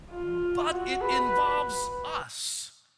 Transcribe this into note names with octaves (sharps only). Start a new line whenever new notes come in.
F4
F#4
B4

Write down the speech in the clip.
but it involves us.